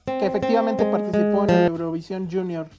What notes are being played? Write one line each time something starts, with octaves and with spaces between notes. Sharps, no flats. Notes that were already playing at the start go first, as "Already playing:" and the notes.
C4
C4
G#3
G#3
F3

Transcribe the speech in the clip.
que efectivamente participó en el Eurovisión Junior.